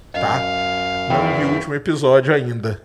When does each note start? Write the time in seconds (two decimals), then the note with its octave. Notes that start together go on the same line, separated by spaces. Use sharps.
0.14 F#2 D#5 F5
1.10 E2 G5 B5